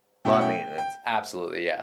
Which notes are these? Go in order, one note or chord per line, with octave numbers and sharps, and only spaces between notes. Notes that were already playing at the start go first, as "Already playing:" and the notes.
B2 A3 C#4 E4 G5
F#5
G5
G5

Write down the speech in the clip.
A lot of maintenance. Absolutely, yeah.